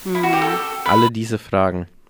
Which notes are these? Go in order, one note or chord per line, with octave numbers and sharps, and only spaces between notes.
E4
F#4
G4
A4
B4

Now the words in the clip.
Mhm. Alle diese Fragen,